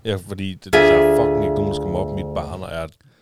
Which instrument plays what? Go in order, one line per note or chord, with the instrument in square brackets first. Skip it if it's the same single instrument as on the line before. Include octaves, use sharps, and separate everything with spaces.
[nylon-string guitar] D2 F4 G#4 E5